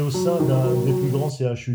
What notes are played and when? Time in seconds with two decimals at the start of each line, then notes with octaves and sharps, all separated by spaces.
0.14 F#3
0.40 D#3
0.64 F#3
0.88 F#3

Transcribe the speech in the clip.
au sein d'un des plus grands CHU